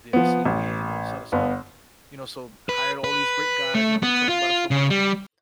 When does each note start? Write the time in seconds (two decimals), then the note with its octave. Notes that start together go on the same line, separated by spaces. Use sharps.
0.13 F3 B3
0.45 A1
1.32 G1 B3
2.69 B4
3.04 B4
3.75 A3
4.03 B3
4.29 F4
4.71 C#3
4.90 G3